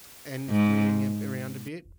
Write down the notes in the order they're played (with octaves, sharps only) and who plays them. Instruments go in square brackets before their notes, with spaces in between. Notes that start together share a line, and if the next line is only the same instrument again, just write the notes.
[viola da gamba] G#2